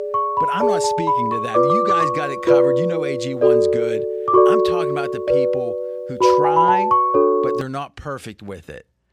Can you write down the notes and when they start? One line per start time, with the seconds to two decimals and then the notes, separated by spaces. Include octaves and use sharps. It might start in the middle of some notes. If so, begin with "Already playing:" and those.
Already playing: G#4 D5
0.14 C#6
0.37 B5
0.60 G#4 D5 A5
0.84 A5
1.07 B5
1.31 C#6
1.54 F4 B4 D5 D6
1.70 D6
1.90 D6
2.00 C#6
2.47 F4 B4 D5
3.41 F#4 A4 D5
4.28 D6
4.34 F#4 A4 D5 C#6
5.27 F#4 B4 D5
6.20 F#4 B4 D5 B5
6.44 G#5
6.56 B5
6.68 A5
6.91 C#6
7.14 D4 F#4 A4 C#5